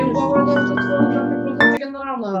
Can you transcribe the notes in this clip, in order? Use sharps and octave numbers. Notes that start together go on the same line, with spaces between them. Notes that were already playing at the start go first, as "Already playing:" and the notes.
Already playing: E2 C3 D#3 G3 A#3 B5
A#5
B2 G3 B3 C#6
F#6
G6
A#2 G3 B3 D4
A#3 D4 A6